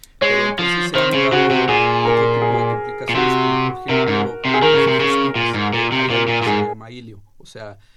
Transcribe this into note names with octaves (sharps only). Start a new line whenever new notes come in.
G#3 C#5
F3
D#3 C5
C#3
C#3 F#4
C3
A#2 G#4
A#4
G#4
A#2
C3 F#4
C3 A#4
G#2
C3
G#4
D#3 A#4
C#3
C3
C#3
A#2
G#2
A#2
C3
A#2 A#4
A#2
A#2
G#2 G#4